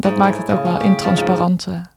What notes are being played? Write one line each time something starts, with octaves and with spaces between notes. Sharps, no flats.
G#2
A2
C#3
C#4
G4
F3
G#2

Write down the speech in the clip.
dat maakt het ook wel intransparant uh,